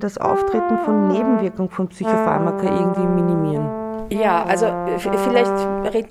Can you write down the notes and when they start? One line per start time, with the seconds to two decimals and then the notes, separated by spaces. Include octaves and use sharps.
0.25 G4
0.55 F4
0.84 D4
1.14 A3
2.04 A3
2.34 G3
2.64 G3
2.95 G3
3.53 A3
4.13 A3
4.44 F3
5.04 G3
5.33 G3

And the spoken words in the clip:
das Auftreten von Nebenwirkungen von Psychopharmaka irgendwie minimieren? Ja, also vielleicht redet